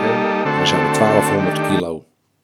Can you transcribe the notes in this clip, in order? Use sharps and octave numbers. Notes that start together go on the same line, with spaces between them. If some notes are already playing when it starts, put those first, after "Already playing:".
Already playing: G3 A#3 D#4 A4
D3 A3 C4 F#4 A4
D#3 A3 D4 G4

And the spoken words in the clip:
Hè. We zouden 1200 kilo